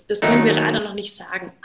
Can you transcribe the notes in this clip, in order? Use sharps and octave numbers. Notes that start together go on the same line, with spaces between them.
D#2 D#3 F#3 A3 D#4